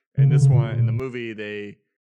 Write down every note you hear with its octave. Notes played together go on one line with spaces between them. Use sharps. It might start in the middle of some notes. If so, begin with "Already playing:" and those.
C#3
D3
C#3
A#2